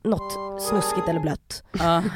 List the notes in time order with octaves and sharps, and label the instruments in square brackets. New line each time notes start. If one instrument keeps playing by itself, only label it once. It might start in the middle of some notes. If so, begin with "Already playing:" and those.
[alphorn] G3 [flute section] C6
[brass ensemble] F#1 A5 [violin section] G#4 [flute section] A#4 D#6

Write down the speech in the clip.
något snuskigt eller blött Ja.